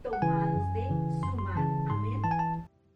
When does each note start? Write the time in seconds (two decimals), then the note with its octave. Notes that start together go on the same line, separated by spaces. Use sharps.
0.13 F#5
0.22 C#3 E3 G#5
0.55 F#2
0.90 C#3 E3
1.23 F#2 C6
1.38 C6
1.56 C#3 E3 A5
1.90 G#2 C6
2.24 E3 A5
2.31 G#5
2.39 A5